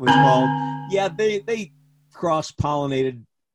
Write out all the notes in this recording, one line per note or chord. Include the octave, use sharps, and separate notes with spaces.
D3 C4 G#5 A#5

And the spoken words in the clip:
was called. Yeah, they they cross pollinated